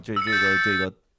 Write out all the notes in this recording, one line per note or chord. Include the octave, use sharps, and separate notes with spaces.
E6
C#7
A6
G6